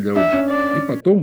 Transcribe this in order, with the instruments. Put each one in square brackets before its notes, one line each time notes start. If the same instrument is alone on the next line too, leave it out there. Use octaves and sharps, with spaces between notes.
[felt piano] D4 [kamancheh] E5
[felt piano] C#4
[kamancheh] D5